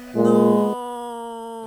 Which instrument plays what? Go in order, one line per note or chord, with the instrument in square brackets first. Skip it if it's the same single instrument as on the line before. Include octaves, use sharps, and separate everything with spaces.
[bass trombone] A#2 [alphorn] G#3